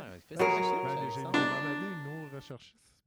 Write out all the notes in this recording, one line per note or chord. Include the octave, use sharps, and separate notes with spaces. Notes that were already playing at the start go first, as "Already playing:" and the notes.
B2 F#3 G#4 A#4
D4